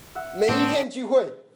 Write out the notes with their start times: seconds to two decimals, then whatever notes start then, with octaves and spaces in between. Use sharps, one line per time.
0.15 E5 F#5
0.49 A2 A3 B3 C4 D4 G4 A4 D#5